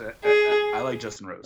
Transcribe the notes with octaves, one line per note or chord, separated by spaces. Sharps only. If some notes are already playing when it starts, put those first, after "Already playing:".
G#4